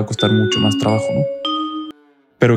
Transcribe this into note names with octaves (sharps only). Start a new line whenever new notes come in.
F#4
C#4
C#5
D#4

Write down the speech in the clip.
a costar mucho más trabajo, ¿no? Pero